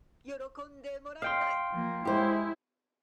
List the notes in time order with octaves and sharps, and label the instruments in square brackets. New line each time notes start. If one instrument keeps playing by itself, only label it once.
[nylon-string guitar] D#5 [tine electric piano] F5 G5 C6
[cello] F3 A#3
[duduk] G#3 [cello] E4 [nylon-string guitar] G4 C5